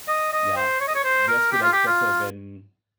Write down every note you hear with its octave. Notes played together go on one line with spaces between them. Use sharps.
D#5
D#5
C5
C#5
D#5
C#5
C5
A#4
G4
F4
G4
F4